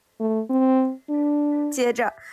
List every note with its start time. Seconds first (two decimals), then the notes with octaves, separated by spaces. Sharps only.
0.20 A3
0.50 C4
1.10 D4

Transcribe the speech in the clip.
接着，